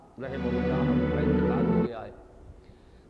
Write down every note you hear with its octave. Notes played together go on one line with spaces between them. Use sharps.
D#2 D3 F#3 B3 B4
A4
A#4
E2 C3 F3 A3 A4